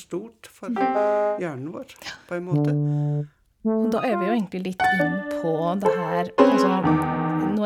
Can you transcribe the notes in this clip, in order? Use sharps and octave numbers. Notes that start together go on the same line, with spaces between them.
C4 G4
G#3
D3
A3
D#6
F4
F#5 A6
D4
A4 C5
C4 C#4 G#4 B4 C6
E2 D#3 D6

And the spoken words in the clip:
stort for mm. hjernen vår, på en måte. Og da er vi jo egentlig litt inn på det her Altså, nå